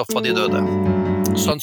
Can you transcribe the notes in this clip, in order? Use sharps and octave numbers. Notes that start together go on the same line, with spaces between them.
A3
F#3
G2
G2
F#2
G2
A2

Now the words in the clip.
opp fra de døde. Sånn,